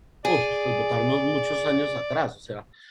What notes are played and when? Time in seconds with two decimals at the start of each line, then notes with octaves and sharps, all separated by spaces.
0.25 G#4 D5